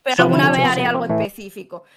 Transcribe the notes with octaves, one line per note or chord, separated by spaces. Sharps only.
C3 F3 F4
E4
D4
B3
B3
C4
A2 E3 A3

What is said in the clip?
Pero alguna vez haré algo específico.